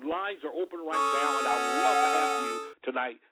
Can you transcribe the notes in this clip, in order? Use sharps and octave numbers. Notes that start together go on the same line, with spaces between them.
C#4 A4 C#6 D#6
F#5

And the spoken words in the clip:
lines are open right now, and I would love to have you tonight